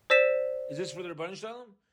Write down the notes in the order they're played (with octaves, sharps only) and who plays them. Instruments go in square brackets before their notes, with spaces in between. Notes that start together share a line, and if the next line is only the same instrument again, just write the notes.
[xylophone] C5 D5 E6 A#6 B6 E7